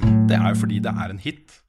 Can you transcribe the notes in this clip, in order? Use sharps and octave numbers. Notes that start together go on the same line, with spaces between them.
A2 F#3